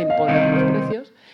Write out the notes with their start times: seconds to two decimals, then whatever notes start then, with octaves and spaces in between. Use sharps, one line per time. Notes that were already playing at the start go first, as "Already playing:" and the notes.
Already playing: D#5
0.10 F5
0.28 C2 C3 D#3 D#5
0.56 C5